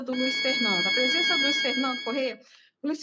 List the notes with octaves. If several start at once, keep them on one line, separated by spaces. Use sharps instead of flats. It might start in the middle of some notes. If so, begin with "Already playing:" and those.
G#6 C#7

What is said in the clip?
do Luiz Fernando. A presença do Luiz Fernando Corrêa, Luiz